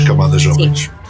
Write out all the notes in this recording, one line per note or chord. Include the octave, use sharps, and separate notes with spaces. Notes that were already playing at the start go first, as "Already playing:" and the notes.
Already playing: D3